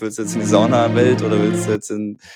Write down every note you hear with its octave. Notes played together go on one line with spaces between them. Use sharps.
A2 F3 D#4
A2 F3 F4